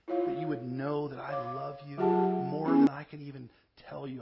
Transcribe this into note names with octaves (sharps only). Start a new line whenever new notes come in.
E4 F4 C#5 F5
C#5 F5 D6
F#3 F4 G4 G#4 F#5 A5
B3 C#4 E4 G#4 G#5